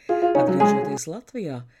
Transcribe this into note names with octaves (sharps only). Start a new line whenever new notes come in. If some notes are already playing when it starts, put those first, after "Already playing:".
F4 G#4
F4
C#4 D#4
F#3
G#3 G#4